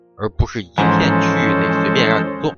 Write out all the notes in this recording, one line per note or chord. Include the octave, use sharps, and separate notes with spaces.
G#2 E3 F3 G#3 C#4 A4 C5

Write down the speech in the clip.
而不是一片区域内随便让你坐。